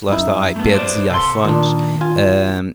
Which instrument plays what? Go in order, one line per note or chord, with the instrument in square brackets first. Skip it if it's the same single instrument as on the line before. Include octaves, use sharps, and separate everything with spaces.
[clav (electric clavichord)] F#2 D#4 E4
[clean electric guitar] A3 B3
B4 C5 D5
[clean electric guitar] C3 F5 C6 [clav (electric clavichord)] A4
[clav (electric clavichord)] A#2 D4 [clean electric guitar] D#3
[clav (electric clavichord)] F4 G#5